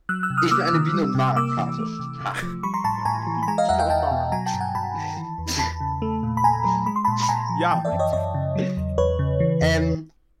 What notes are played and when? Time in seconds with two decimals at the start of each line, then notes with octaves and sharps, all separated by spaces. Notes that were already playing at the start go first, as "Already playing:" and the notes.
0.09 F#3 E6 F#6
0.23 E6 F#6
0.30 C3
0.37 D#6 F6
0.51 A#3 D6 E6
0.73 D#3
0.94 G3
1.15 C3
1.36 A#3 D6 E6
1.57 E3
1.78 A3
1.99 C3
2.21 C3
2.42 F3
2.63 G3 B5 C#6
2.74 A#5 C6
2.84 A2 A5 B5
3.05 A2 G#5 A#5
3.27 E3
3.43 B5
3.48 G#3 G#5 A#5
3.58 D#5 F5
3.69 E2 E5 F#5
3.79 F5 G5
3.90 E2 G5 A5
4.11 B2
4.32 F#3 G#5 A#5
4.46 G5 A5
4.54 G2
4.61 F#5 G#5
4.75 G2 A5 B5
4.96 D#3
5.17 E3
5.38 E2
5.59 E2 A5 B5
5.81 C#3
6.02 A3
6.23 A#2
6.37 B5
6.44 A#2 G#5 A#5
6.65 F#3
6.86 G#3 B5
6.96 C6
7.05 A#2 A5 B5
7.23 B5
7.29 A#2 G#5 A#5
7.50 F3
7.71 E3 G5 A5
7.85 D5 E5
7.92 F#2
7.99 C#5 D#5
8.13 F#2 C#5 D#5
8.34 C#3
8.55 F#3
8.77 E2
8.98 E2 B4 C#5
9.19 C#3
9.40 E3
9.61 E2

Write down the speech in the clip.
Ich bin eine Biene und Mar-Karte. Ha. Die Biene und Ma. ja, Ähm.